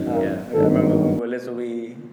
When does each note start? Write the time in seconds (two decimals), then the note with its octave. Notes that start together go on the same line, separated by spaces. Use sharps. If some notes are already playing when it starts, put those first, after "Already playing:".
Already playing: G#1 F#2 D#3
0.15 A#4
0.54 G#1 G2 D#3 F#3 A#3 A4